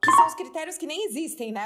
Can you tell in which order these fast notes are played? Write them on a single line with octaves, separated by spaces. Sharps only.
A6 C6 C#6 A#5